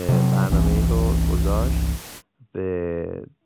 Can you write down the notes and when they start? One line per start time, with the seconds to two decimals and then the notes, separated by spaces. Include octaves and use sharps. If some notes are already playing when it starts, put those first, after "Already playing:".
0.08 C3 F#3
0.50 G1 C2 E3